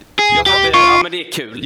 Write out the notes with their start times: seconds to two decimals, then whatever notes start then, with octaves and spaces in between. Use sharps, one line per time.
0.19 G#4
0.46 G4
0.74 F4 C#6